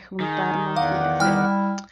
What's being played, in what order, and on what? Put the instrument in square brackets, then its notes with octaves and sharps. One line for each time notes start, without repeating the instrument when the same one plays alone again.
[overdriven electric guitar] D#3 [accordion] G#4
[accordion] E2 F#5 D6 [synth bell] F5
[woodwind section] G3 E4 [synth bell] G5 F6